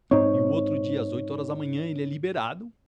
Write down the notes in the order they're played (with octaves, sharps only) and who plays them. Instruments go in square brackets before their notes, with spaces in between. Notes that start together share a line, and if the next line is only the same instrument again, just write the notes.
[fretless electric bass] G#2 C4 [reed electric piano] D#4 C#5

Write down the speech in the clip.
e o outro dia, às 8 horas da manhã, ele é liberado,